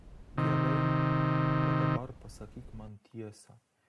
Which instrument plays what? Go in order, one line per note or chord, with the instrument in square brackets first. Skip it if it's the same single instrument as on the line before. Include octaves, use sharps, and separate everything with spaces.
[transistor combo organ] C3 D#3